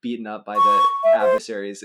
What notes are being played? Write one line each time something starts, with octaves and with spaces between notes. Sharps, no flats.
C#6
E5
C5